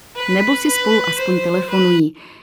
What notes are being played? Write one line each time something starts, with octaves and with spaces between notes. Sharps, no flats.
B4
B4
C5
B4